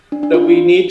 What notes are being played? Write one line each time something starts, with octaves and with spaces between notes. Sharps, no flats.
D4
D4
F4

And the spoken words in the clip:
that we need